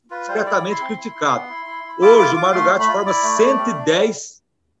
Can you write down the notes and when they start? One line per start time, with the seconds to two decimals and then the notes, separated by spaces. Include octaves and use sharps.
0.10 F4 B4
0.28 G3 C5
0.46 E4 D5
0.63 E4
0.71 C6
0.80 C4
0.97 E4
1.15 E4
1.32 B3
1.49 E4
1.66 E4
1.84 E4
2.02 F4 D6
2.18 F4 D6
2.36 F4 D6
2.53 A3 C6
2.71 A3
2.80 B5
2.88 F4
3.06 E4 D5
3.23 A3
3.40 A3
3.58 G3
3.75 D4
3.92 G3